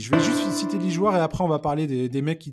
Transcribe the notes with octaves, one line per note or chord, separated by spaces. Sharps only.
D4 E4 C5